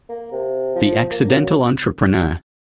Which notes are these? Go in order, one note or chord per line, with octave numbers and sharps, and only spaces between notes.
A#3
C3
F3
A#3
F#3